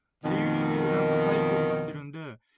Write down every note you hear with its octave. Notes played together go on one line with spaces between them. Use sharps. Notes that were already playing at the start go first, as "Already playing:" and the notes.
F2 B2 D#3